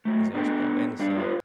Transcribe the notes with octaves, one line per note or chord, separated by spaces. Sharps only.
F#3 A3
B3 D4 G#4 A4 D5 G5
G3 D4 G4 D5 F5
F4 G4 B4